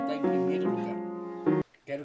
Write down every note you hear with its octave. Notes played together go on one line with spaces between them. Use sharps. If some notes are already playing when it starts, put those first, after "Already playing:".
Already playing: A#3 C#4
F#3 A#3
F3 G#3
D#3 F#3